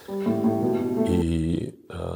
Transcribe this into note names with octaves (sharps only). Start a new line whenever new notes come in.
G3
A2
A2
B2
B2
A3